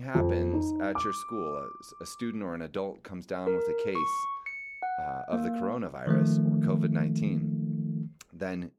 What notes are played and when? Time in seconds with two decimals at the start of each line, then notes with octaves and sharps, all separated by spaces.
0.15 F2
0.53 D#4
0.95 D6
3.47 A#4
3.95 C#6
4.46 C#7
4.82 F#5
5.33 A#3
6.07 D#3 F3 A3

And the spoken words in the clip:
happens at your school, a, a student or an adult comes down with a case uh, of the coronavirus or COVID 19, then